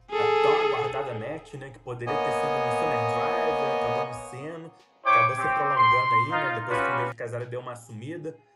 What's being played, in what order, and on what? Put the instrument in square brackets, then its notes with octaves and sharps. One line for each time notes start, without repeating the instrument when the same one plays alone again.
[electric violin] G#4 A4
[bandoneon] A#3 B3 C#5 D#5 G#5
[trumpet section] E4 C5 C#5 G5 C#6 D6
C4 G4
C6
D#4 F4
G3 C#4 F4 F#4 B4